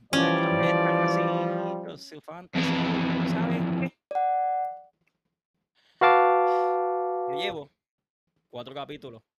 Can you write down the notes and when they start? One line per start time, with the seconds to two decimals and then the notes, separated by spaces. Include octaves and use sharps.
0.13 E3 F3 G3 C#4 D5
2.55 F2 E3
4.11 D5 F#5
6.01 F#4 B4 F5 A5 D6